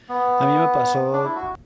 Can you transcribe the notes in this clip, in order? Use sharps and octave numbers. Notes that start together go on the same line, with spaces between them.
B3
D4
E4
F#4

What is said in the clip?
a mí me pasó